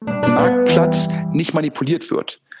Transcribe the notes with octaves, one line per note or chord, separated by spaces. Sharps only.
A3
G3 D4
D4
B3
E3
G3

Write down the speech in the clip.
Marktplatz nicht manipuliert wird.